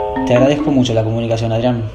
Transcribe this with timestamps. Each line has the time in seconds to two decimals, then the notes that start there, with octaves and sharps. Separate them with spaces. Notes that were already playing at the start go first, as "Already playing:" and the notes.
Already playing: G#4 C5 D#5 F#5 A5
0.16 C4
0.38 D4
0.60 D#4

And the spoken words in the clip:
Te agradezco mucho la comunicación, Adrián.